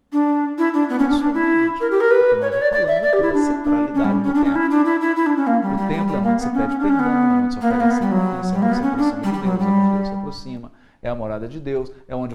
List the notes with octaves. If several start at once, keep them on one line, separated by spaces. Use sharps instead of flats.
D4
E4
D4
B3
C#4
D4
D4
E4
A#4
G4
A#4
B4
C#5
C#5
D5
D5
E5
D5
G4
E4
D4
D4
C#4
G3
C#4
D4
C#4
E4
D4
E4
E4
E4
D4
C#4
A#3
G3
G3
G3
G3
A#3
B3
C#4
C#4
D4
C#4
B3
A#3
B3
A#3
B3
G3
F#3
G3
A#3
B3
C#4
D4
G3
G3
F#3
G3